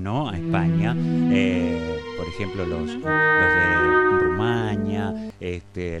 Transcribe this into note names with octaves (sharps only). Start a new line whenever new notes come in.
E3
B3
A#4
C6
F#4
D#3 D#4
F#4
A3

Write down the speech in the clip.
¿no? A España, eh, por ejemplo, los los de Rumania, este,